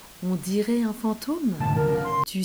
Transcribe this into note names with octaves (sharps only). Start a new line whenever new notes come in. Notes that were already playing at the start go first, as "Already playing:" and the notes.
G#2 D3 A5
D3 G3 C4 A#4
C#3
C6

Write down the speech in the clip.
on dirait un fantôme. Tu